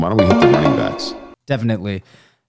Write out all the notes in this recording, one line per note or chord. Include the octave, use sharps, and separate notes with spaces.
D5
A#3
F4
E4
C#4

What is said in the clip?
Why don't we hit the running backs? Definitely.